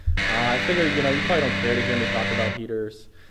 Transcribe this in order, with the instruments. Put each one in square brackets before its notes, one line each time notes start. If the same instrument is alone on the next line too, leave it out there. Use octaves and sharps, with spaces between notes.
[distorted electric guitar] G2 E3